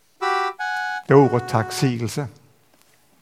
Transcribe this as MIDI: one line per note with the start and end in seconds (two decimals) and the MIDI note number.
0.22 0.48 66
0.22 0.48 67
0.22 0.48 83
0.22 0.48 86
0.22 0.48 88
0.59 0.98 78
0.59 0.98 80
1.09 1.88 66